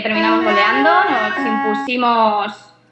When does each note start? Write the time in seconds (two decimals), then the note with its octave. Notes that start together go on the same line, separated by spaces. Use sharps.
0.13 E4
0.45 F#4
0.75 G#4
1.07 F#4
1.37 C#4